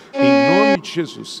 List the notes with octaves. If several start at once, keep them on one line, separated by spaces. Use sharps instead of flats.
C#4